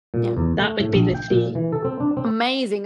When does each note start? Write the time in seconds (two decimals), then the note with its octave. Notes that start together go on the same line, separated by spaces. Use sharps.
0.14 A#2
0.37 E2
0.60 A3
0.80 A2
0.93 A#1
1.15 G5
1.31 A#2
1.55 E3
1.72 A4
1.85 C4
2.00 D4
2.17 C4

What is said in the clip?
Yeah. That would be the three. Amazing.